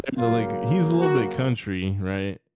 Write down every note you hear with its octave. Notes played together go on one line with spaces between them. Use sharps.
C#3 F#3 A#3 F4
F#4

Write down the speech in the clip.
like he's a little bit country, right?